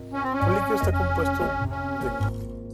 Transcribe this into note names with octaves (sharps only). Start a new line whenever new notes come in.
C#4
C4
C#4
C#4
C#4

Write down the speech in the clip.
Un líquido está compuesto de